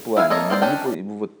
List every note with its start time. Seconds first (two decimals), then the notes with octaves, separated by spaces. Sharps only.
0.17 E4 E5 F5 G#5
0.30 A#3 A4 C#5 D#5 A#5
0.50 A#3 C4 C5 D5
0.62 C#4 D4 G5